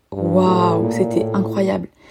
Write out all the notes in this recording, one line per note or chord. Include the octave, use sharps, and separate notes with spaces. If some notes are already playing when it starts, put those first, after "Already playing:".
G2
A2
A#2
A2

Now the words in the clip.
waouh, c'était incroyable.